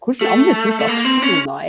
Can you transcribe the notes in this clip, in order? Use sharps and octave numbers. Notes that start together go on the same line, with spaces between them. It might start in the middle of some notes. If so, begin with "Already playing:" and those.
A3
A3
A#3
C4
C#4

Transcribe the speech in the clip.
Hvilke andre typer aksjoner